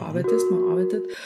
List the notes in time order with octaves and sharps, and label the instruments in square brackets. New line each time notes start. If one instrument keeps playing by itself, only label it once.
[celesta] F#4 A#4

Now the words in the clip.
arbeitest, man arbeitet.